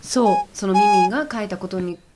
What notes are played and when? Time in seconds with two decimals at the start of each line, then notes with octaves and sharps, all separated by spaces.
0.25 G#5
0.74 G#5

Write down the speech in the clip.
そう。そのミミが書いたことに